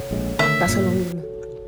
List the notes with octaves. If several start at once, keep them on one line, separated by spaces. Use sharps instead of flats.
A#1 G#3
D3 D#3 A3 E5
G2 A#2 C#3